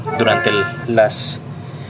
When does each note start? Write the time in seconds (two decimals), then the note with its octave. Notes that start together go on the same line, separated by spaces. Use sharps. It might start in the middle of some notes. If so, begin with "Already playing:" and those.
0.04 A4
0.10 F#5
0.16 D5
0.22 C#5
0.28 F4